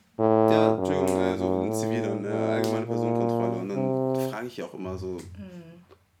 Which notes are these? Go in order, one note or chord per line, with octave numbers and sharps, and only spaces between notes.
A2
F#2
F#2
A2
A2
A#2
C3